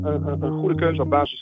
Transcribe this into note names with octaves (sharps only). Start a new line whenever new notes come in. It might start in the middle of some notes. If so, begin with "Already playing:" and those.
Already playing: F#2
D#3
D#3
F#2
D#4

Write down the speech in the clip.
een, een- goede keuze op basis